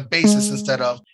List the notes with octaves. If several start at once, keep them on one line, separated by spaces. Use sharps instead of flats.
G#3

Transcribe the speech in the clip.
basis instead of,